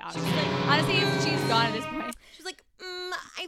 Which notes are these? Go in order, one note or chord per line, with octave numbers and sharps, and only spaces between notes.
C3 E3
G2 C#3 F#3
D#4